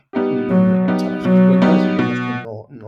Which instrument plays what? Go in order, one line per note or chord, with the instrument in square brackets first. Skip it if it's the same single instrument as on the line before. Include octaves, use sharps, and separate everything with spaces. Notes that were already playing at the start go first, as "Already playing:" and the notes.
[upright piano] G3 B3 D#4 G4
[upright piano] B2 [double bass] F#3
[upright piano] G3 B3 D#4 G4
[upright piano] B2 [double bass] F#3
[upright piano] G3 B3 D#4 G4
B2